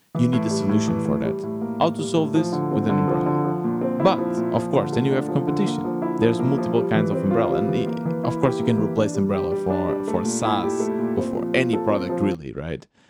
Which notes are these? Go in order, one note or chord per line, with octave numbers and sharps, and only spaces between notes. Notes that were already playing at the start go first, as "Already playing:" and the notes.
E3
A2
G3
A2
E3
A2
G3
A2
A#3
A2
G3
A2
F3
D3
C4
D3
F3
D3
F3
A#2
C4
E4
F3
A#2
F3
D3
A3
D4
F3
D3
A#3
F3
E4
F3
A#3
F3
G3
E3
C4
F4
G3
E3
A#3
E3
E4
G4
A#3
E3
D4
G3
G4
G3
D4
G3
A3
A#2
E4
G4
A3
A#2
C4
F3
F4
A4
C4
F3